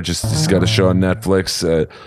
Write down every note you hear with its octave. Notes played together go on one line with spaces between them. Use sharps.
A2
D#3
F3
A2